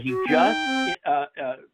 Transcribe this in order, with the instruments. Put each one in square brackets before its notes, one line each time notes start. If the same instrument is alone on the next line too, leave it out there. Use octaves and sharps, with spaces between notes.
[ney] F#4
[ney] B3 [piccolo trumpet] G5
[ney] D#4
C4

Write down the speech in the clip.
he just uh, uh,